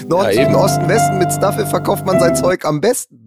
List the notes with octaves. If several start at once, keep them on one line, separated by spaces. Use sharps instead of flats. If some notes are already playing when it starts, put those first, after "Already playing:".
Already playing: G3 B3
G1 F2 D3 E5
F5
F5
D2 C3 E3 B3 E5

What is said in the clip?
Nord, ja, Süden, Osten, Westen, mit Staffel verkauft man sein Zeug am besten.